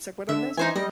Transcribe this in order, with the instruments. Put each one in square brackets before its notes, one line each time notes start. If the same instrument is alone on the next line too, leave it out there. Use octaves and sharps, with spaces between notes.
[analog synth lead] D3 [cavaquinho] E5
[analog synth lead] E3 [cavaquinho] D#4 C5 G#5
[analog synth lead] G3 [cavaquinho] D#5